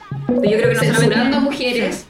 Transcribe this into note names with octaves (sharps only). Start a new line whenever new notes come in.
C#3
B3 B4
C#5
F3 D#5
C#5
C#3 B4
D#3 C#5
B4
D#3 A#4
B4
A#3
A#3